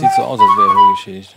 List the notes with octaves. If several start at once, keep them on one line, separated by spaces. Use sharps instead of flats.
G5
B5
C#6
D6
C#6
B5